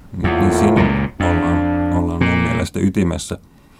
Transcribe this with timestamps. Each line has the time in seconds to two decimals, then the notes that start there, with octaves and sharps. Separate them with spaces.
0.24 E2 A2 A#3 F4
0.76 C#2 A#2
1.20 F2 D4
2.21 A#2